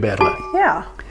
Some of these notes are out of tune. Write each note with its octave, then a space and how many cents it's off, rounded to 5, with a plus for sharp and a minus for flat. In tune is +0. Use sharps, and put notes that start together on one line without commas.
F#4 +20 A5 -40 D6 +0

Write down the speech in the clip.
bedre. ja.